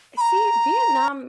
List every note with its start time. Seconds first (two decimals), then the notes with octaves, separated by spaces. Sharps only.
0.17 B5
0.21 A#5